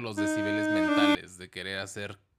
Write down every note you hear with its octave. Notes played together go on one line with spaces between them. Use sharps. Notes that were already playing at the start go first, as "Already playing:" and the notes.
D#4
D4